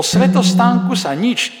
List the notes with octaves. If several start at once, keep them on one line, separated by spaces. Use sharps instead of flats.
F3 F#3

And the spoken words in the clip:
svetostánku sa nič